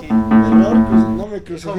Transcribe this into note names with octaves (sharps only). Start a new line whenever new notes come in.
A2
A2
A2
A2
A2